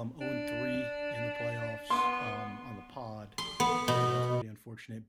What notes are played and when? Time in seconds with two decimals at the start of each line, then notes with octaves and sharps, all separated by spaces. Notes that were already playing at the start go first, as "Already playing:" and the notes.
0.21 D4
1.90 B3 C6
3.38 C6
3.60 B3
3.88 B2